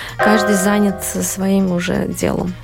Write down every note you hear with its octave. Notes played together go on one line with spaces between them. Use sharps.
F#4 C5 D#5 E5 G5